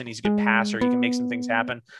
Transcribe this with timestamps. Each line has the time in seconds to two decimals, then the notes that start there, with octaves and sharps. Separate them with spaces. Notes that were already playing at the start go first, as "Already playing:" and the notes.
0.25 G#3
0.81 B3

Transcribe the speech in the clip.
And he's a good passer. He can make some things happen.